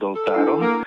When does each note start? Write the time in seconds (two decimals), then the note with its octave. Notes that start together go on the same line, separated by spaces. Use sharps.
0.15 A4
0.34 D4 E4 F#5
0.61 A#3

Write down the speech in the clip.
oltárom,